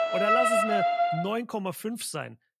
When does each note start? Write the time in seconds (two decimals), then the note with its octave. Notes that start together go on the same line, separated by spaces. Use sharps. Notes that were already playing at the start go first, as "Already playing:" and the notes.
Already playing: E5
0.69 F5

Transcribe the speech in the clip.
Oder lass es eine 9,5 sein.